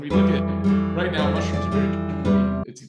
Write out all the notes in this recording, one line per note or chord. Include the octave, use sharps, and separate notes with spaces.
F2 E3 G3 B4
F2 E3 G3
F2 E3 G3 C5
D5
D5
F2 E3 G3
E2 C3 G3 B4